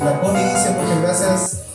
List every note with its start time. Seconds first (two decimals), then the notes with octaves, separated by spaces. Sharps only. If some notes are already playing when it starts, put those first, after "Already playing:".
Already playing: B2 G#3 B3 F#5
0.35 B2 G#3 B3 F5
0.44 F#5
0.55 F5
0.79 A2 F3 A3
1.25 A2 F3 A3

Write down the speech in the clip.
la Connie dice muchas gracias,